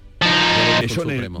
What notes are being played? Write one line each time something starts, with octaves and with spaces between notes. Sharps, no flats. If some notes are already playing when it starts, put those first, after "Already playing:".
F3 D#4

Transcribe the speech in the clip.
Ya lo dijo el Supremo.